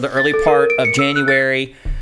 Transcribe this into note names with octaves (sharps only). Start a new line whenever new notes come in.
A6
A4
A#4
D7
C#7
E6
F#6
A6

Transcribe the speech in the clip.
the early part of January.